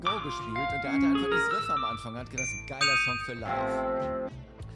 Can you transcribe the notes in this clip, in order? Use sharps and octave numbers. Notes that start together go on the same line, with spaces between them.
D6
F4
F5
C#4
G#4
A#4
E6
D6
D7
D#6 G6 C#7 D#7 F7
A2 C3 F3 C4